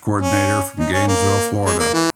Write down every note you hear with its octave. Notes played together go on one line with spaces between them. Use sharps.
C#4
D#4
C#4
A#3
G#3
A#3
E3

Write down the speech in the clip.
coordinator from Gainesville, Florida.